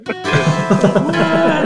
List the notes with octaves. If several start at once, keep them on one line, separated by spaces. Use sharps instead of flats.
F#4
E4 G4 A4 C5 G#5
E5
E3 F4 A4 C#5 G#5 B5